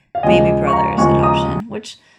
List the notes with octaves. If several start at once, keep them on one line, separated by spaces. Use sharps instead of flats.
F5
D#2 C#3 F3 G#3 D#5 G#5
C#6
F5 A#5
D#2 C#3 F3 G#3 G#5 C#6
A#5 D#6